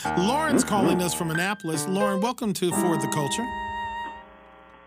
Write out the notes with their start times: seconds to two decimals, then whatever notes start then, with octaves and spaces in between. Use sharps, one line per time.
0.05 D#2
0.82 D#2
1.35 G6
1.74 D3
2.00 C5
2.72 G3 G#3 E4 A#5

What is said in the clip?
Lauren's calling us from Annapolis. Lauren, welcome to For the Culture.